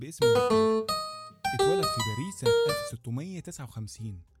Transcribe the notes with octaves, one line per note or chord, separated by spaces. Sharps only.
A#4
B3
A3
D#5
G5
G4
D#5
B5
A#4
D5